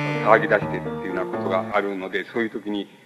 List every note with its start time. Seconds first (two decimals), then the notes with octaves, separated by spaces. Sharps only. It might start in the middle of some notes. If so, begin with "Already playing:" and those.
Already playing: D3
0.14 A#3
0.38 D#3
0.62 D#2
0.85 A#3
1.09 F3
1.33 A2